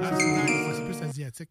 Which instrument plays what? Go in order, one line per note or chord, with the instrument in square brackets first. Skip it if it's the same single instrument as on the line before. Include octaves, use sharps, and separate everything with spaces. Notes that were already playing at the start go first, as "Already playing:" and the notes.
Already playing: [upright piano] F#3
D#4
[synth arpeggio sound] C7
[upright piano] D3
[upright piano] A#3 [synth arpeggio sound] D7